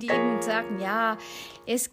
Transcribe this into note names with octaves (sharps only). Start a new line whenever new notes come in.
F3 A#3 G#4 C#5 A#6 B6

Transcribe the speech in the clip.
die eben sagen, ja, es